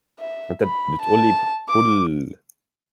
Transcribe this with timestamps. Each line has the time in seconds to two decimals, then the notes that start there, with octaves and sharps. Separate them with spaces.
0.20 E5
0.62 B5
1.02 A5
1.69 D6